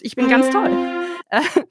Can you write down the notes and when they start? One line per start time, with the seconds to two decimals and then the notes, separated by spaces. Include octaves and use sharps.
0.20 C4
0.62 F4